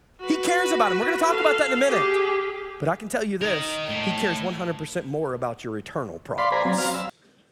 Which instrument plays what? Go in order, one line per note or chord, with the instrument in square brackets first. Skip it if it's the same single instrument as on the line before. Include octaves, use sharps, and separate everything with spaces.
[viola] F#4 B4
A4 F5
G4 G#4
[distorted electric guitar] A#4 D#5
A2
[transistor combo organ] D5 F5 B5 C6
C5 D5 G#5 A#5 B5
F#3 C4
F5 F6
E6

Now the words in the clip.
He cares about them. We're going to talk about that in a minute. But I can tell you this He cares 100% more about your eternal problems